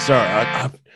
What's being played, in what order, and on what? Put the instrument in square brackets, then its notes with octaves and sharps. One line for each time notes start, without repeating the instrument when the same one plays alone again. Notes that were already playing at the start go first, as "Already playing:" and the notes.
Already playing: [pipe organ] D3 F3 A#3